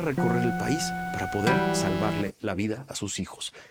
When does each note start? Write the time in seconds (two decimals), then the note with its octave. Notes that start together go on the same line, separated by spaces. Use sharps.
0.18 F3 F#5
1.47 E3 F#3 G3 G4